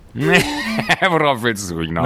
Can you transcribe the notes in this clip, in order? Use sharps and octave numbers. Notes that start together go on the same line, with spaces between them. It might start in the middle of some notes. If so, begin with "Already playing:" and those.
G4
D4
A3